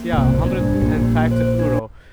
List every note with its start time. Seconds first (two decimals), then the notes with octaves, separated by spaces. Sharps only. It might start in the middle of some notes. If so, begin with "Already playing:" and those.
Already playing: A#3
0.13 A#2
0.18 C2 C3 C5
0.38 A#1 A#2
0.46 D4
0.61 G2
0.74 G4
0.81 A#1 A#2
1.03 A#3
1.31 C5
1.60 D4